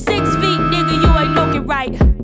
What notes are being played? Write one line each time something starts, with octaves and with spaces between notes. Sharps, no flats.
D#3 E4